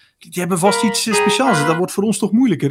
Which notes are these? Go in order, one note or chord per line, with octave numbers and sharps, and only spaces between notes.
A#3 A#4 B5
G3 G#4 A#5
A#3 F4 B4